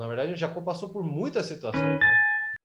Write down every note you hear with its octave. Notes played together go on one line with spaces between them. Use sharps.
D#3 C#4 B4
G#5 A6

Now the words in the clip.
Na verdade, Jacó passou por muitas situações, né?